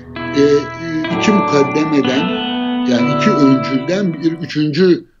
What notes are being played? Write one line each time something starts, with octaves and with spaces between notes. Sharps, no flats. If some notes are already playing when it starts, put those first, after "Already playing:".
Already playing: E2 B2
E4
E4
A2 F#3 A3 D4 F#4
B3
A3
B3
D3 B3 D4 E4 F#4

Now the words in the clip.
e, iki mukaddemeden yani iki öncülden bir üçüncü